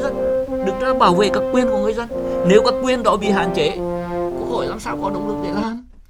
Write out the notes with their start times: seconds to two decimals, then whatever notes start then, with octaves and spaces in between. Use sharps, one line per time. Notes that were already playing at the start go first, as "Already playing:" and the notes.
Already playing: A#2 G3 C4 C5
0.47 C4 C5
1.02 C3 F3 C4 C5
2.11 A#2 F3 C4 C5
3.21 C3 F3 G3 G4
3.75 F3 F4
4.30 C3 F3
4.85 D3 D4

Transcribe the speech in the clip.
dân đứng ra bảo vệ các quyền của người dân. Nếu các quyền đó bị hạn chế quốc hội làm sao có động lực để làm?